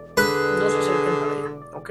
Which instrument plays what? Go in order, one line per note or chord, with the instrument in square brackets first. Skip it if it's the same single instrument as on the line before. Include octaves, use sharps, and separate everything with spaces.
[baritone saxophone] D3 [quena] G#4 [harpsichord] B4